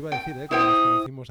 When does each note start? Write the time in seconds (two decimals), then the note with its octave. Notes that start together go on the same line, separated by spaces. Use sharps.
0.12 G5
0.51 E4 C5 G5 D#6